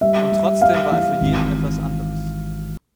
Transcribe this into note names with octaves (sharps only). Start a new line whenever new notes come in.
G3 E5
G3
G3 F5
E3
G#1